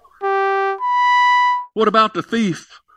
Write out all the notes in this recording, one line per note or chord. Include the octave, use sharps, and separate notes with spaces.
G4
B5